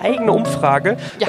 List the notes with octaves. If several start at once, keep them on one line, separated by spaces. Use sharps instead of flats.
B3 D5
E5
E3 D5
C#3 C#5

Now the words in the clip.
eigene Umfrage, Ja.